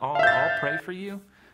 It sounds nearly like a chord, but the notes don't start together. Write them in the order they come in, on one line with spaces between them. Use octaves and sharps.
F5 E5 G6 A6